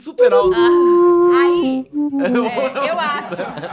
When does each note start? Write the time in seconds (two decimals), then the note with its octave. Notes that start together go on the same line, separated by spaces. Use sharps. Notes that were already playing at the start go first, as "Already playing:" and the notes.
0.19 B4
0.31 B4
0.43 F#4
0.55 F4
1.63 C4
1.94 D4
2.11 C#4
2.26 B3